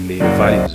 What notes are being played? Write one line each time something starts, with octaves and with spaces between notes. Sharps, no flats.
F#1 F#2 F#3 A#3 F#4 D5
D5
C5 D#5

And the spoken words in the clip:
ler várias